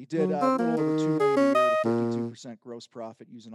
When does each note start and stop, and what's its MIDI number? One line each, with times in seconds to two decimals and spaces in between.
0.17 0.34 54
0.41 0.56 60
0.59 0.76 58
0.77 1.19 51
1.20 1.36 68
1.37 1.53 61
1.55 1.82 75
1.84 2.27 46